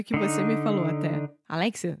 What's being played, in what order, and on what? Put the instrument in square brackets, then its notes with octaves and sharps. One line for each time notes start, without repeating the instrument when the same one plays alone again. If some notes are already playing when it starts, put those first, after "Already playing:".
[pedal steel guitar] D3 D#4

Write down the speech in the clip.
o que você me falou até. Alexia,